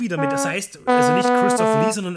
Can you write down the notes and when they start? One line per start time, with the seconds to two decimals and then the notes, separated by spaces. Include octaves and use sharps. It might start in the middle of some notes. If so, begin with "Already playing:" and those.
0.18 C#4
0.88 B3
1.23 B3
1.58 A3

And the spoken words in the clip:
wieder mit. Das heißt, also nicht Christopher Lee, sondern